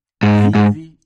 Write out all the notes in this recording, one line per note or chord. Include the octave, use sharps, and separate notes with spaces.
G#2
G#2